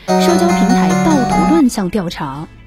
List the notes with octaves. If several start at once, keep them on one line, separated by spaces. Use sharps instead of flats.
F#3 D#4
D#4
G2 E4
F#3 F4
F#3 F#4
D3 F4
G2 F#4
B1 G#4